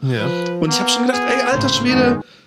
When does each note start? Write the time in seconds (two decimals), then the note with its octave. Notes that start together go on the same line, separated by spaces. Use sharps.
0.18 F3 B4
0.68 A#3 B3
1.13 G#4
1.51 G#1 A2 C#3 C5
1.88 F#2 D#3 G#3 B3 D#4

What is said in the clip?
Ja. Und ich habe schon gedacht, ey, alter Schwede,